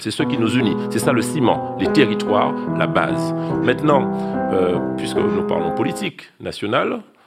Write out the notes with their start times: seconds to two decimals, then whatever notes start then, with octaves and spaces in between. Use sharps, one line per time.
0.19 B2
0.60 G#3
1.02 B2
1.43 C4
1.85 G#3
2.27 B3
2.67 E3
3.09 E3
3.50 C2
3.92 G3
4.34 C4
4.74 C2
5.16 G#3
5.58 C4